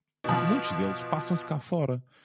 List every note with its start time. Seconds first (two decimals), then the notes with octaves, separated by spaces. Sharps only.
0.24 B2 F3